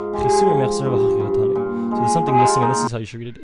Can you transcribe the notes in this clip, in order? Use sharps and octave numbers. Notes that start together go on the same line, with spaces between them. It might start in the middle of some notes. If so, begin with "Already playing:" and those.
Already playing: G#2 F4
G#3 G4
F3
G2
G2
A#2
G#3
G#3 G4
D#4
F4
A#2 D#4